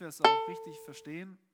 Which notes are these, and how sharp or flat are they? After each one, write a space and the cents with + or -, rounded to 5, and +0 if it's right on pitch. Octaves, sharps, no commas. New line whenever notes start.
A4 +25